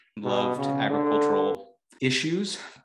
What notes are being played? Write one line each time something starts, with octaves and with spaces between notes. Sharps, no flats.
B2
C#3
D3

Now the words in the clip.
loved agricultural issues,